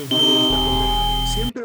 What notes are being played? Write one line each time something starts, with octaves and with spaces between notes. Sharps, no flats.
C3 D#4 G7
E1 G#4